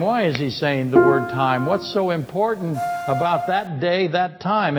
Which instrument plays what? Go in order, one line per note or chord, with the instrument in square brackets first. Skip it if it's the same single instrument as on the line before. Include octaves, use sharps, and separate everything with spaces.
[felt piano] F4
[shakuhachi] F5